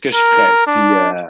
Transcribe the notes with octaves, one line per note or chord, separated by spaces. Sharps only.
A#4
D4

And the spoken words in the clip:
que je ferais si,